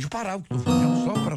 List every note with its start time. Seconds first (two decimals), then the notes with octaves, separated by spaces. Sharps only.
0.51 B2
0.66 B2 D#3 F3 A#3 D#6
1.15 A2 C#3 A3 G4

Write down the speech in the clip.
de parar o que estou fazendo só para